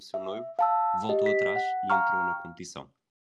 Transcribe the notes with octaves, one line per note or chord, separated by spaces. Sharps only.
E5
F5 A5 E6
G4 D#5
B6
F#5
F5 G5 A#5 C#6 F6